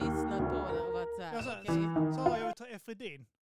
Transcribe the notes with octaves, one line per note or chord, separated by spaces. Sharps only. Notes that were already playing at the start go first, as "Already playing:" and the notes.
D#2
D2
A#4
E7
E3
D#3
F4